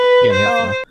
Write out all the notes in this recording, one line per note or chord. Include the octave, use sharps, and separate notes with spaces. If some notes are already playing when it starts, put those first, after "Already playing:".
Already playing: B4
C5